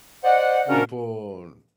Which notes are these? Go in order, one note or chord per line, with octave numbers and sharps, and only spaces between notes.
C5 D5 D#5 F#5
C#3 C#4 D4 F#4 A#4